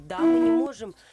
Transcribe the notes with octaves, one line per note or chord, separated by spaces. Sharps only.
E4